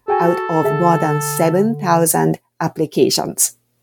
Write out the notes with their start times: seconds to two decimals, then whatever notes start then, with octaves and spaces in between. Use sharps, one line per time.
0.08 F#4 G#4 A4 G5 G#5
0.64 D3 G#4 E5 A5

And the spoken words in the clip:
out of more than 7,000 applications.